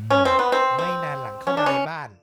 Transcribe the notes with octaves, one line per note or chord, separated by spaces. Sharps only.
C#4
C4
B3
C4
C4
C#4
D4
C#4